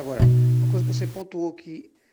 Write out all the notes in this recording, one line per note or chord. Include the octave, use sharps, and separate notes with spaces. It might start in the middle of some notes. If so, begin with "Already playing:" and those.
B2 D#4